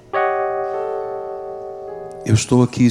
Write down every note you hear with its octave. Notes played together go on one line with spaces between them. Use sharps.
G4 C#5 D#5 F#5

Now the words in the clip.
Eu estou aqui,